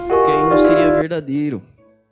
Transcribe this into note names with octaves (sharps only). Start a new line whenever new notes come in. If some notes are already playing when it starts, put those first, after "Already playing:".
Already playing: F4
F#4 G4 A#4 D#5 G#5 C#6
D#4 F4 G4 B4 D5
E4
F4